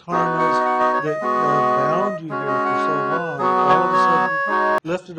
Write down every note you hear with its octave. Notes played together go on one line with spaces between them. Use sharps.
B3 D#4 F#4 G#4
B4
F#5
D#5
F#5
D#5
C#5
D#5
G#3 B3 F#4
G#3 C#4 F#4
C#5
D#5
F#5
B4
F#3 B3 F#4 G#4
G#4
C#5
B4
C#5
G#3 D#4 F#4